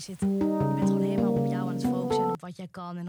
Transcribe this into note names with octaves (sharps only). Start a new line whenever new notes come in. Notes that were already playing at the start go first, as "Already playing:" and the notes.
G3
D#4
C#3
G3
A#3
C#3
B3
A4